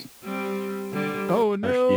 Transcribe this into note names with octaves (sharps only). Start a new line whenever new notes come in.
G3 C4
D3 G3